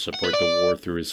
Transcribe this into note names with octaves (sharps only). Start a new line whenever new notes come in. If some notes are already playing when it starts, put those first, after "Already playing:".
F#5
B4
D5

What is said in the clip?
support the war through his